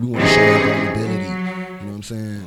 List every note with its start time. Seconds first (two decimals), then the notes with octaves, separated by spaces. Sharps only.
0.15 C3 E3 C#4 D#4 G#4
1.03 F#3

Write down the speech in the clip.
We want to show that vulnerability. You know what I'm saying?